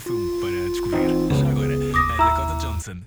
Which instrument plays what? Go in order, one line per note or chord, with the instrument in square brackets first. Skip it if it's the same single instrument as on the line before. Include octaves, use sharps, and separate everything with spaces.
[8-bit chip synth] F4
[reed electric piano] E3 C4 D#4
C#2 C#3 B3
[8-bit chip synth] G#4
[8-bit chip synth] D#2 [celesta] D6 D#6 A#6
[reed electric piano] E4 [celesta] A#5 E6